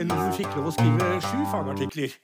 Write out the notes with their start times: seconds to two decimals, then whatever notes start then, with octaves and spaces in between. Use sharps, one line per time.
0.10 F#2
0.44 G2
0.78 A#2
1.00 G2
1.23 G2